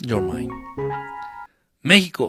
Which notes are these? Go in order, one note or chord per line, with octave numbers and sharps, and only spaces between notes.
D#2 F#4
A#1 A#3 C4
A#5 C#6
C#2 C#3 G#4 B5
G#5 A#5 B5 F6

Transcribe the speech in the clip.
your mind. México,